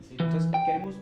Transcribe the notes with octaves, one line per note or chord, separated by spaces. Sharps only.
E3
G5